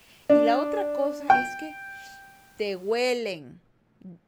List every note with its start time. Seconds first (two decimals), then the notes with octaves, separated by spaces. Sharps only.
0.30 D4
1.30 G5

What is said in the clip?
Y la otra cosa es que te huelen.